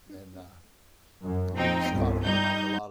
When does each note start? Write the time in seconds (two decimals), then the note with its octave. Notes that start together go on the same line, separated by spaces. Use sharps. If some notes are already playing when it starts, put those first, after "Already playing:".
1.23 F#2
1.56 F2 C4 D#4 G5
1.90 G1 C2
2.23 G3 D#4 G6